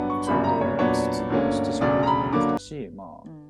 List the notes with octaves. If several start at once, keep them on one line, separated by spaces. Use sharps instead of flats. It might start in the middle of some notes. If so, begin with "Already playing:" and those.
Already playing: G2 F#3 B3 D4
C#6
G1 F#2 C#3 G3 A#3 B5
A#5
C#5
A#2 F#3 B3 D4 C#5
D2 D3 A#3 C#4
E1 D2 C#3 D5
A#5
B5
D3 F#3 A#3 D6